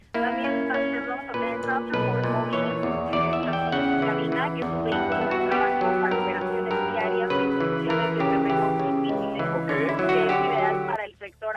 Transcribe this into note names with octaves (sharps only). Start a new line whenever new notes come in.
A#3 E4
C#4
C#4
C#4
A#2 B4
A#2
B1 B4
A#2
E3 C#5
E2
E2 D5
E5
E2
G5
C#3 F#5
E3
E3
E2
G2 F#5
E5
B3
F#4
B3 G4
F#3
G2 A#4
F#3
G2 A#4
F#3
C#3 B4
E3
E3 A#4
C#3 G4
E3 G4
C#3
C#2
E3
D3 C#4
E4
F#3
F#4
D3 G4
F#3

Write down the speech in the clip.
También te vamos a tener Crafter 4 Motion, eh, chasis, cabina, que es un vehículo de trabajo para operaciones diarias en condiciones de terreno difíciles, que es ideal para el sector